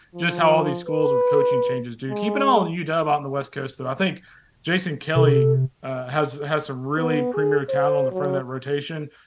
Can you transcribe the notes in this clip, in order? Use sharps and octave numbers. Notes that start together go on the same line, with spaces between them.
F3
B4
G#3
C3 A4
B3
G#4
C5
F#3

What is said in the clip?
just how all these schools with coaching changes do. Keep an eye on UW out on the West Coast, though. I think Jason Kelly uh, has has some really premier talent on the front of that rotation.